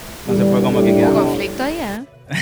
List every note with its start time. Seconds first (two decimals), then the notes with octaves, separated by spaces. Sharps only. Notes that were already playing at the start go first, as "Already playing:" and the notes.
0.25 E2 D3 G3
0.72 A2 G3 D4 G4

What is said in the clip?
Entonces fue como que Hubo quedamos... conflicto ahí, ¿eh?